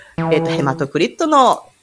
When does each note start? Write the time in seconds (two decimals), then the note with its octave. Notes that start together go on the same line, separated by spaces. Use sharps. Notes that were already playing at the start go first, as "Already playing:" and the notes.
0.18 E3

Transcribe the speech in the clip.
えっ、と、ヘマトクリットの、